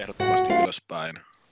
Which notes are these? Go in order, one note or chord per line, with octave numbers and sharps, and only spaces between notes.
F#4 F#5
F4 F5